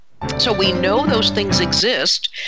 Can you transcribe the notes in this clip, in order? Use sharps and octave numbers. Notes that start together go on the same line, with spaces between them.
E1 D2 C3 A3 A5
D5
D5
D5
A1 G2 G3 C5
C4
D4
D4
A1 G2 G3
E2 C3 E3 G3